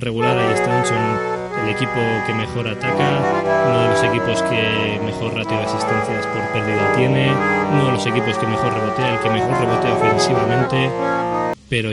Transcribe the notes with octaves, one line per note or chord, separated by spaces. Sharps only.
B2 F#3 A4
G4
A4
G#4
A4
G#4
A4
B2 G3 G#4
G2 E3 G3 G#4
F#4
F#4
F4
E4
F#2 D#3 F#3
A2 E3 G3 E4
E4
A4
G#4
G#4
G2 D#3 G3
G4
G#4
G4
A2 F#3 G4
G#4
G4
A4
G#4
G4
E2 B2 F#3 F#4
F4
G4
G4
A4
G#4
G4
F#4
C#4
A#2 F3 C4
C#4
D#4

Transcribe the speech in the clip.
regular ahí están, son el equipo que mejor ataca, uno de los equipos que mejor ratio de asistencias por pérdida tiene, uno de los equipos que mejor rebotea, el que mejor rebotea ofensivamente, pero